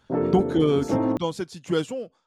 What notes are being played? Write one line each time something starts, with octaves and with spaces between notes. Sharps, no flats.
C3 F3 A#3 D4 A4
A2 A3 C4 D#4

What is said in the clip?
Donc, euh, euh, du coup, dans cette situation,